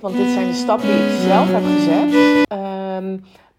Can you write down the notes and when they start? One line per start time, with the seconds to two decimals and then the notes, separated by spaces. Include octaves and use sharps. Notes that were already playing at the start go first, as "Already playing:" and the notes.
0.11 B3
0.81 G#3 B3 C#4
1.20 F#3 C#4
1.60 D4
2.10 D4 B4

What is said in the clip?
Want dit zijn de stappen die ik zelf heb gezet. Um,